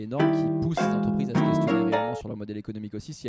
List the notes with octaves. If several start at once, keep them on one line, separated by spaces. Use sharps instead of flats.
D#3 G3 E4 G4
E3 G#3 F#4 C5 F5
D#3 F#3 A3 C4 D#4 E4
F#3 D4 E4 A#4 C#5 F5
A4 D5 F5 G#5 A#5